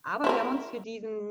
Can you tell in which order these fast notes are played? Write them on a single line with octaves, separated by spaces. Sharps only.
E4 C5 A#4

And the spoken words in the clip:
aber wir haben uns für diesen